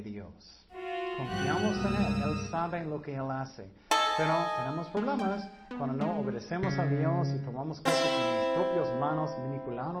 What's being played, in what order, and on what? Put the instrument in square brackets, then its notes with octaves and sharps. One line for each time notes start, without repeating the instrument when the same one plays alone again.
[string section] F4 F#4
A1 G2 F3 F#4 G4 F#6
C2 G2 G#3 A#3 D#6 E6
[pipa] A4 [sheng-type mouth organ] D#5 G#5
[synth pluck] G#3
G5
B3
G#3
[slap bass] C#3
[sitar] C4 E4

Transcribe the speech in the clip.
Dios. Confiamos en Él, Él sabe lo que Él hace. Pero tenemos problemas cuando no obedecemos a Dios y tomamos cosas en mis propias manos, manipulando